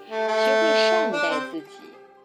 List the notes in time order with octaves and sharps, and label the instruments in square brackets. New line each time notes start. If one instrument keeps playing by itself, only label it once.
[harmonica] A3
A3
D4
C4